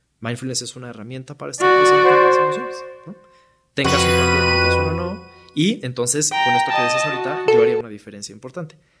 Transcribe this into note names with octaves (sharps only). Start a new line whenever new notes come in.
F#4 D5
C5
F2 F#4 B4 D#7
G5 A#5
D#5 A5
F#4
A4